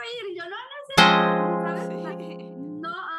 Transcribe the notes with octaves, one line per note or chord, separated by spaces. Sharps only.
F3 G#3 C4 C#4 C5 D#5